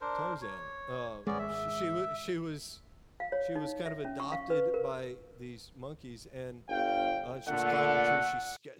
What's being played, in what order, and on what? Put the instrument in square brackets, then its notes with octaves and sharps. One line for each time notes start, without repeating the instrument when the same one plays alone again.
[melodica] D4 A#4 C5
C#5
[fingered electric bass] G#1 C#2 G#3 [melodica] B3 C#4 D5
[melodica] E5
[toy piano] F5
C#5
D#4
E5
C#4
C#6
F5
B4
A#4
[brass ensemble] G1 F5 G5
[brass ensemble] A#2 D3 A3 [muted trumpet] F#5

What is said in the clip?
Tarzan. Uh, she, she, she, was, she was kind of adopted by these monkeys, and uh, she was climbing the tree. She sc-